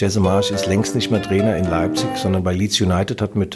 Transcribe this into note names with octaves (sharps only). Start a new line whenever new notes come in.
B4
G2
F4
E5
D#2
C4